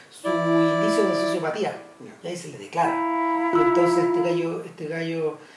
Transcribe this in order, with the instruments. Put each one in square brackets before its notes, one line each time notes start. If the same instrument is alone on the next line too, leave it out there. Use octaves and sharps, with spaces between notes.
[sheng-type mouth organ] E4 D5
[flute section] E4 F5 A#5
[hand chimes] F4 E6